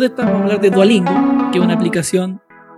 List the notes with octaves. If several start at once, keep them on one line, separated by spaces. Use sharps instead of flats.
A3
G3
B3
C#4
B3
B3
A3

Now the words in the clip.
de esta vamos a hablar de Duolingo, que es una aplicación